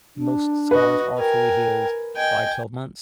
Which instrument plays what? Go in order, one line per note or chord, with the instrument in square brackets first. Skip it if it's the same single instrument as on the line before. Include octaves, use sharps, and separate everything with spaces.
[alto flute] D4
[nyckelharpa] F#4 D#5 [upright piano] B4
[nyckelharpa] A#4 G#5 [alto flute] G5
[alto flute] D#5 [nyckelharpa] G5 G#5